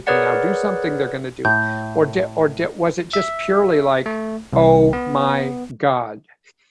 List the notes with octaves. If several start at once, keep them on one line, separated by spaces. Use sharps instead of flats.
G#4 A#4 B4 C#5 D5 F#5
A2 G6
E5
A3
C2
B3